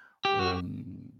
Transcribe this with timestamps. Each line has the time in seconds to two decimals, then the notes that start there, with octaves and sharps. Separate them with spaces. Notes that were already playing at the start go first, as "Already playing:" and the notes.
0.25 G4
0.39 F#4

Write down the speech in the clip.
euh,